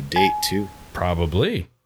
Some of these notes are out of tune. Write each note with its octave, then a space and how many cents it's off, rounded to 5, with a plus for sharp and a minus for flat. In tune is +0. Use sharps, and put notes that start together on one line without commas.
G#5 +25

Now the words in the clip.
a date too. Probably.